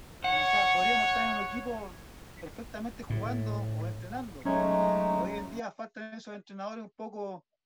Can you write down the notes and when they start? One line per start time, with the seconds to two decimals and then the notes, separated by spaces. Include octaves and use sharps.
0.24 C#5 F#5
3.10 A2
4.45 F#3 G#3 A3 C#4 D#4 C#5